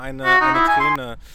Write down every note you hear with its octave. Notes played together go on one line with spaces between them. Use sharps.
F#4
D#4
E4
G#5
C6